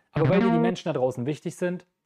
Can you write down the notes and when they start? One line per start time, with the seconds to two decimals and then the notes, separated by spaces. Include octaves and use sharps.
0.17 D3
0.25 C3
0.33 F#3
0.41 A#3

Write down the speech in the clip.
Aber weil dir die Menschen da draußen wichtig sind,